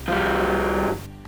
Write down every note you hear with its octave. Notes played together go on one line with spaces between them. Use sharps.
F3 G3